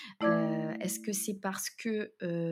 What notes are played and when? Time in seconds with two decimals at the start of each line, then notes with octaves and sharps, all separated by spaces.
0.21 A3 E4 D5 D6 G#6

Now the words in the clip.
Est-ce que c'est parce que,